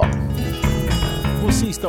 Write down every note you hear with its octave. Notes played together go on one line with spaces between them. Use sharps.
C#2 F#2 A2
D1 C#2
A#1 E3 F3
E1 D3
C#2
A#1 G2 A3 C4